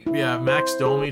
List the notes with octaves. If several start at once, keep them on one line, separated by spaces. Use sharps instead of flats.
E4
C5
G#4